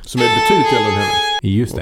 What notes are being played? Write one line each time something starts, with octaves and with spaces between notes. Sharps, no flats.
A4
G#4
G#5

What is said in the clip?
Som är betydligt äldre än henne. Just det.